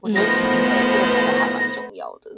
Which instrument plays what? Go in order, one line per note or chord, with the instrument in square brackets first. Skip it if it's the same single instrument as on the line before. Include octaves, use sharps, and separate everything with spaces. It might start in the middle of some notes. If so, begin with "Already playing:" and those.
[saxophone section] A2 D#3 F3 [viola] A3 C5 [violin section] B3 [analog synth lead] A#6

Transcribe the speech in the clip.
我觉得其实这个、这个真的还蛮重要的。